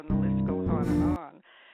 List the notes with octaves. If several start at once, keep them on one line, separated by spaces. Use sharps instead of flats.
C2 G2
F#2
B1 G#2 F3 G3 G#3 A#3
F#1 E2 D4